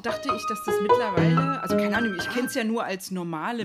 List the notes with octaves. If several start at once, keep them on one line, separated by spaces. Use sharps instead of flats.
D#5
D#6
G#4
B4
E3
E6
G#3
G6
G6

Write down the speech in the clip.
dachte ich, dass das mittlerweile, also keine Ahnung, ich kenne es ja nur als normale